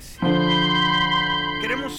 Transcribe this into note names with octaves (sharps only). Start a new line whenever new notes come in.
D3 F3 B5 C6 G6